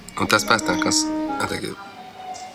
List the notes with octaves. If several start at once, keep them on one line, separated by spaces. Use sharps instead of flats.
G2 D#3 G#3
C#4
D#4
D#4
G#2 G3 C#4